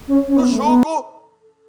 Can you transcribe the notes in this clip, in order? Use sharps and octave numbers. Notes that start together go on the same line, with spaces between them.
C#4
C#4
B3
A3
B3